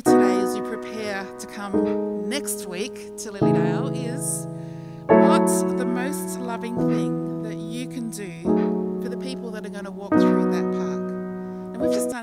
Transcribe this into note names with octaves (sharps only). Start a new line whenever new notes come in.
B3 D#4 F#4
G#3 D#4 A4 D#5
C#3 E3 A3 D#4 G#4
F#3 A3 E4 A4 C#5
E3 B3 E4
F#3 A3 D#4 G#4
F#3 B3 D#4
B3 E4 B4 D#5